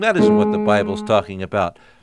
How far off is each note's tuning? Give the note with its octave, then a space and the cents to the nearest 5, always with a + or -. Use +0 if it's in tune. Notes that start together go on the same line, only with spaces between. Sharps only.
G#3 +25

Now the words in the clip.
That isn't what the Bible's talking about.